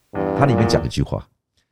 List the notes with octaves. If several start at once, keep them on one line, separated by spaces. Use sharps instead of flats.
E2 G2
E2
A#2
E2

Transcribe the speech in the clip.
它里面讲一句话，